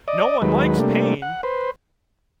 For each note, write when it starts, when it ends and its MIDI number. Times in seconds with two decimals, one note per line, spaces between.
0.08 0.38 74
0.08 0.38 75
0.42 0.79 39
0.42 0.79 51
0.42 0.79 54
0.42 0.79 56
0.42 0.79 71
0.79 1.14 48
0.79 1.14 55
0.79 1.14 57
0.79 1.14 58
0.79 1.14 62
1.22 1.41 78
1.43 1.71 71
1.43 1.71 72